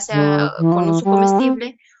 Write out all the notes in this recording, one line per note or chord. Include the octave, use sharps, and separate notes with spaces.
D3
E3
F3
E3
G3
C4